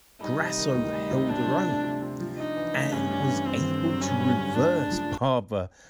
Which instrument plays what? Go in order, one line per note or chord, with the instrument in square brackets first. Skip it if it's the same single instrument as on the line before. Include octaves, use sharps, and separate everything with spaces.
[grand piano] G3 [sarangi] D#4
[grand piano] C3
D#3
D2
G3
C3
[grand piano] C4 [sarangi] D4
[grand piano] F3
A3
C3
C4
F3
[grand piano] D4 [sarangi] D#4
[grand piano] E3
A3
[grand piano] G2 [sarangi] C#4
[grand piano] D4
E3
[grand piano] G2 [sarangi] C4
[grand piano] D3
F#3
[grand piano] G2 [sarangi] C#4
[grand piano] G2
D3
[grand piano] A3 [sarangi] D4
[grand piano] C#3
F3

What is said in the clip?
Grasso held her own and was able to reverse Barber